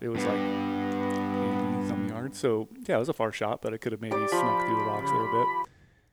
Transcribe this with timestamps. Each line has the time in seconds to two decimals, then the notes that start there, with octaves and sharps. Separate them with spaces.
0.16 G2 B3
4.11 G4 D5
4.32 F3 B5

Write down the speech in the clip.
It was like 80 something yards. So yeah, it was a far shot, but I could have maybe snuck through the rocks a little bit,